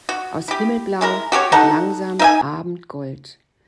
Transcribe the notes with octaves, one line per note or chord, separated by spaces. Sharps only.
F#4
E4 G4
G#3 E4 A#4
F#4 G4 A4 C#5
D#4 F#4 A4 F#5
D#4 E5 G#5